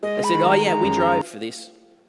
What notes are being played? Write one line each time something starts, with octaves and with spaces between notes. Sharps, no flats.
G#3 D#5
G#3
B5
D#3
A#5
D#3
G#3 A#5
F#2
G#3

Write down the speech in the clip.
They said, Oh, yeah, we drove for this.